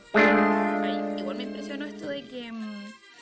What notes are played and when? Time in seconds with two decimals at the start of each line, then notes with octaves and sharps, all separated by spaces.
0.14 G#3 A3 D4 F4